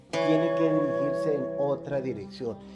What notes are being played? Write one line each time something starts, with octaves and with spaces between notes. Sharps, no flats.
E3 C#5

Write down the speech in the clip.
tiene que dirigirse en otra dirección,